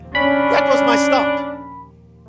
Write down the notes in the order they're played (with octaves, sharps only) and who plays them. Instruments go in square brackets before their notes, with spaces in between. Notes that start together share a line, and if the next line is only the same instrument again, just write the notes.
[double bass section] C#4 [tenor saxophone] D4 [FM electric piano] B5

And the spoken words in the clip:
That was my start.